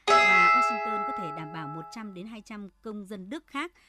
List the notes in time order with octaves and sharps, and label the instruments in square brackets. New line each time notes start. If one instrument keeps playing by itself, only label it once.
[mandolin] G#4 E5